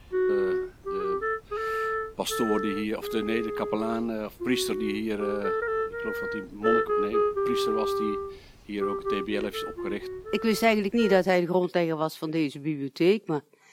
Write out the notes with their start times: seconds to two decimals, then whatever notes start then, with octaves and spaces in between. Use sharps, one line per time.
0.13 F#4
0.86 G4
1.00 G#4
1.04 G4
1.22 A4
1.52 G#4
1.58 A4
2.30 A4
3.02 G#4
4.41 F4
4.47 F#4
5.20 G4
5.44 A4
5.62 A#4
5.67 A4
5.92 A#4
6.64 A4
6.88 G#4
7.12 G#4
7.37 G4
8.81 G4
9.05 G4
9.29 F#4
9.53 A4
9.77 F4
10.02 F#4
10.25 A4
10.98 A#4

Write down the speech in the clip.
De, de pastoor die hier, of de, nee, de kapelaan of priester die hier, uh, ik geloof dat die monnik, nee, priester was die hier ook het TBL heeft opgericht. Ik wist eigenlijk niet dat hij de grondlegger was van deze bibliotheek, maar...